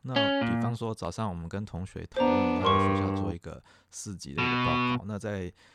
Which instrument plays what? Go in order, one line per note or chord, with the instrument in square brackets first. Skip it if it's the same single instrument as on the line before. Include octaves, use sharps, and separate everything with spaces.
[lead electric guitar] C#4
A#2
[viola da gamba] B3 D4 [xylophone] C5 A#5
[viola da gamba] G2 [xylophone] A#4 C6 C#6
[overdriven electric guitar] B2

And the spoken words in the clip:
那比方说，早上我们跟同学讨论要来学校做一个四级的一个报告，那在